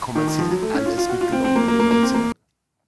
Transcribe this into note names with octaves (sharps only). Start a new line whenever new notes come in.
D#3
D#3
F3
F#3
A3
C#4
F4
F4
F#4
F4
C4
C4
A#3
A#3
A#3
A#3
C4
A#3